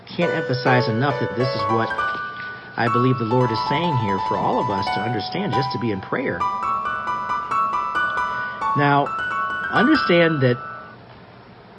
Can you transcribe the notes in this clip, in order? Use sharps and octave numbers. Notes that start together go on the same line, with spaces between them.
B4 D5
A4 C#5
B4 D5
C#5 E5
C#6
G5 B5
G6
D6 F#6
C#6 E6
A5
B5
A5
B5
A5
B5
A5
B5
A5
B5
A5
B5
A5
B5
A5
B5
A5
B5
F#5 A5
G5 B5
B5 D6
C#6 E6
D6 F#6
B5 D6
B5 D6
C#6 E6
B5 D6
D6 F#6
B5 D6
A5 C#6
E6
F#6
C#6 E6
F#6
G6
D6 F#6
E6 G6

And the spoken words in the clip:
can't emphasize enough that this is what I believe the Lord is saying here for all of us to understand, just to be in prayer. Now, understand that